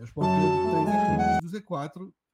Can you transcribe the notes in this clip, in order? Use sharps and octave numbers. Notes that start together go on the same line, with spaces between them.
F#2 A5
F#3
A3
G#3 G#5
E2
F#5